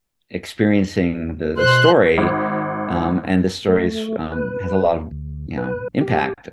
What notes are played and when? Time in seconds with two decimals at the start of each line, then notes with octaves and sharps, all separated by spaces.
1.57 B2 C5 C6 F#6
2.18 G#1
3.68 A3
4.32 B4
5.11 D2
5.58 B4
6.01 G4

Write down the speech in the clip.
experiencing the, the story um, and the stories um, has a lot of you know impact.